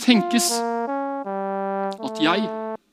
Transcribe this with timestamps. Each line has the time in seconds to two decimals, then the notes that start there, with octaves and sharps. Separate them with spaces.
0.12 F4
0.49 A#3
0.87 C#4
1.25 G3
2.00 A3